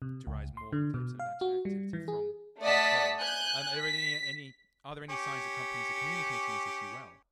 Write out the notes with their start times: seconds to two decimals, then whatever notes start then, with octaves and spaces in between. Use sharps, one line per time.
0.02 C3
0.27 C#2
0.57 C6
0.72 D3
0.94 B2
1.19 F5
1.41 F#4
1.65 G3
1.93 E3
2.08 G#4
2.61 A3 D5 D#5 F#5 A5 B6
3.20 G#5 F#6 G6
3.77 B6
5.09 C#4 G4